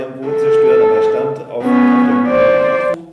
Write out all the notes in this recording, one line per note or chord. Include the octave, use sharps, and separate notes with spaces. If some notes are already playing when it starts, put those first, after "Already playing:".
A4
B3 C#4
C5 D5